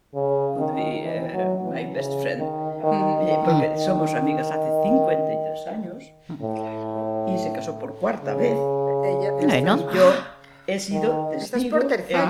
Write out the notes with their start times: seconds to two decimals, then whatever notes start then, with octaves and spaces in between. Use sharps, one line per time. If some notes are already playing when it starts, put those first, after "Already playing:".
0.14 C#3
0.59 D#3
1.04 E3
1.33 F#3
1.64 E3
1.93 C#3
2.38 D#3
2.83 D#3
3.28 D#3
3.73 D#3
6.42 A2
8.22 C#3
10.91 D#3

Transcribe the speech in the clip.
could be, eh, my best friend Eh, porque somos amigas hace 53 años y se casó por cuarta vez ella, Bueno. y yo he sido es testigo tercera.